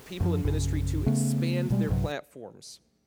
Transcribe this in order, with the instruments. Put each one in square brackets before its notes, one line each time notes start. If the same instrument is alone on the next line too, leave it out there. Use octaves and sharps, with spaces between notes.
[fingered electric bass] F#2 E3 F3
A#1 F#2 C#3
C#3 A3 B3
B2 G3 G#3
A#1 G2 C3 F#3